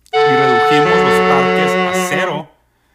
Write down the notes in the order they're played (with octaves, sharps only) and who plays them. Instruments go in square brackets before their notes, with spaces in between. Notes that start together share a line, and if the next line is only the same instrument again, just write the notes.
[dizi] A4 [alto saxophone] F#5
[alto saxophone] F#3